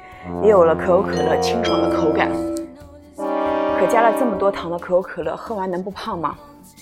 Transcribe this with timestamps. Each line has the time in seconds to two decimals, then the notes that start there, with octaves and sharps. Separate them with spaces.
0.24 F2
1.13 A#4 F#5
1.65 E4 D5
3.19 G3 C#4 D#4 D5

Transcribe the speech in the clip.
也有了可口可乐清爽的口感。可加了这么多糖的可口可乐，喝完能不胖吗？